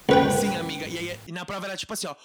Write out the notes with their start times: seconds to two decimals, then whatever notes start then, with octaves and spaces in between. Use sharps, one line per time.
0.09 C#2 B4 G5